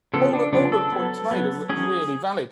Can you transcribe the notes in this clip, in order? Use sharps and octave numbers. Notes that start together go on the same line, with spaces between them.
C#3 F3 B3 A4
D4
C#3 F3 B3 D4
A4
F#3 B3
F#3 B3
F#3 C#4 G#4